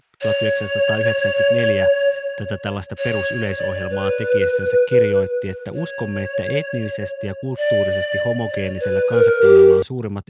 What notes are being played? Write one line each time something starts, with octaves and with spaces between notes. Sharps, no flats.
C#5
C#5
C#5
D5
C#5
B4
C#5
D5
C#5
B4
A#4
G4